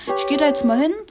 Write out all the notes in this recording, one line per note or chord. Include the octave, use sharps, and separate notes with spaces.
G4 B4 C#5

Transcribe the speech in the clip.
Ich gehe da jetzt mal hin